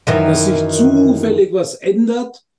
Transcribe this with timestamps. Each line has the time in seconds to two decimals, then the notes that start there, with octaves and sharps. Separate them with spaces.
0.07 F#2 D#3 E3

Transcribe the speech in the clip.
dass sich zufällig was ändert